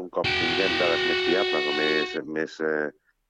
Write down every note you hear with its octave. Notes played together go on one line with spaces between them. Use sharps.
F#4 G5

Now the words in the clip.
Un cop tinguem dades més fiables o més, més, eh,